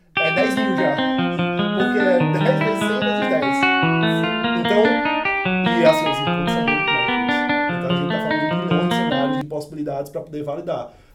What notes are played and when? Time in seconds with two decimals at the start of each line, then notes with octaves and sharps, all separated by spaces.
0.17 G4
0.38 C4
0.57 C4
0.78 D#4
0.98 C4
1.19 F3
1.39 F3
1.59 G#3
1.80 B3
2.00 D4
2.20 D#3
2.41 G3
2.61 E4
2.81 G#3
3.02 G#3
3.22 C4
3.42 C#4
3.63 F#4
3.83 E3
4.03 A3
4.23 F4
4.44 A#3
4.65 A#3
4.85 D4
5.05 D#4
5.25 G4
5.45 F#3
5.66 A#3
5.86 D#4
6.06 G#4
6.27 F3
6.47 A#3
6.68 G4
6.88 A#4
7.08 B3
7.29 D4
7.49 D4
7.69 F3
7.90 F3
8.10 A3
8.31 D#4
8.51 F3
8.71 F3
8.91 A#3
9.12 C4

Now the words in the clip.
é 10 mil já. Porque é 10 vezes 100 vezes 10. Sim. Então, e assim, os inputs são muito mais que isso. Então, a gente está falando de milhões de cenários, de possibilidades para poder validar.